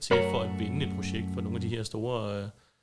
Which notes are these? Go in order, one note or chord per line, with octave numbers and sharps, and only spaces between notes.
F#2 A3 F#4 A#4 C#5 A#5